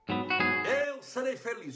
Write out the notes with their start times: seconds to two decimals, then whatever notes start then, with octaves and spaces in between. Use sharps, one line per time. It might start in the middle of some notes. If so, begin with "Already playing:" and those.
0.09 G#2 F#3 B3
0.30 F#4
0.39 G#2 F#3 B3 G#4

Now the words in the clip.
eu serei feliz.